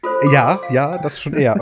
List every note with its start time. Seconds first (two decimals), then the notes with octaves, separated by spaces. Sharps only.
0.03 F4 A4 C5 B5
0.27 D6
0.33 C6
0.63 F5
0.93 G5